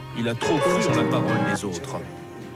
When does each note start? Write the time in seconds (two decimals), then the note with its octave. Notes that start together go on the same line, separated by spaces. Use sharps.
0.42 G#4 A4 G#5 A5
0.57 B4 C#5
0.89 B1 C3 D#3
1.28 G3 C5 G#5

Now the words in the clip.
Il a trop cru en la parole des autres.